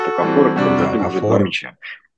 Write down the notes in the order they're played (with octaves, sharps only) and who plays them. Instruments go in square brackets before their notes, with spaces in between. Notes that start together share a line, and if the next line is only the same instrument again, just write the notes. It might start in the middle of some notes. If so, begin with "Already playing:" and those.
Already playing: [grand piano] F#4 A4
E3 G3 C4
C3 G3 D4 F#4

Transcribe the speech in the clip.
от Акафора, который да, забил уже два мяча.